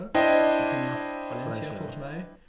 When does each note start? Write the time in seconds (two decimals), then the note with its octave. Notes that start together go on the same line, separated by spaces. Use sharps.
0.14 D4 E4 C5 D#5 G5